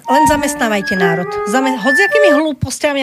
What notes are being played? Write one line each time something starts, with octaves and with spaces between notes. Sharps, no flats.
A#5
D4
G#6
G4
G#4
A5
A6
D5